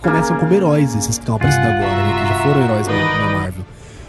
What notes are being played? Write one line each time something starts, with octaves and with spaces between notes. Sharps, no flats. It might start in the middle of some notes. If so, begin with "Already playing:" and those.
C#3 A#3
G2 C3 F4 F#5 G#5
F#4 E5 A#5
D#3 E3 D#4 B4 D5 D#5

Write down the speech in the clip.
começam como heróis, esses que estão aparecendo agora, né? Que já foram heróis no- na Marvel.